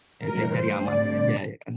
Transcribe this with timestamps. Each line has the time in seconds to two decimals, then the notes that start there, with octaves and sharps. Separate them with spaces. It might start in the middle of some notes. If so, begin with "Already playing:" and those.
0.24 G2 E3 A3 A#4
0.57 C5
0.88 D2 D3 G3 C4 D5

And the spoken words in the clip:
Ya, yeah. Saya iya. cari aman aja ya kan.